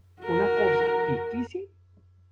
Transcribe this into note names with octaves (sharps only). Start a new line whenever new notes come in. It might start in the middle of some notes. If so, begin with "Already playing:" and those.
F#4 A#4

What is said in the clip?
una cosa difícil?